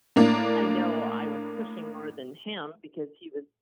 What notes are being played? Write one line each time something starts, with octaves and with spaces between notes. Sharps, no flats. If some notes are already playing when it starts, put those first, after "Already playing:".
A2 A#3 D4